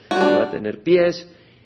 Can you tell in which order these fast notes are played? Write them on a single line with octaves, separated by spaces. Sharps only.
F#4 G3 D4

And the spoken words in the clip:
que va a tener pies.